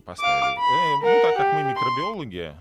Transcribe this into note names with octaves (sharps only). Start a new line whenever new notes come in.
F5 D6
B5
A#4 F#5
G4
C6